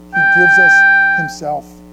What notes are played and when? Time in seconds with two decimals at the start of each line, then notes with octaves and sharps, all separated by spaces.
0.15 G5